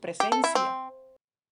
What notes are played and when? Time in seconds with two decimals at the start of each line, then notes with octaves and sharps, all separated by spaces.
0.20 G4
0.32 A4
0.44 E4
0.55 C4